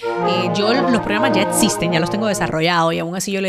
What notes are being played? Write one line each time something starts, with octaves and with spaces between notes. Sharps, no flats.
A#2 A#4
F3
G#4
A#2
G#3
A#2 F#4
F3 F4
A#2
D#4
G#3
A#2
F3
A#2
G#3
A#2
F3
A#2
G#3
A#2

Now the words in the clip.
eh, yo los programas ya existen, ya los tengo desarrollados y aún así yo le